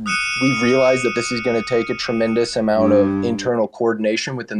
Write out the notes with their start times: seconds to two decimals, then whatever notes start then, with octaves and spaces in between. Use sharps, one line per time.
0.06 D#6 F6 F#6 C#7 D#7 E7
2.70 G2